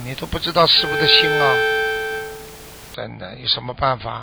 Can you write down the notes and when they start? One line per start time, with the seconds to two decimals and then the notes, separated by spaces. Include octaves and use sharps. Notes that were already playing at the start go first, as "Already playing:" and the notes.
0.77 A4 G5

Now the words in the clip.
你都不知道师傅的心啊，真的有什么办法？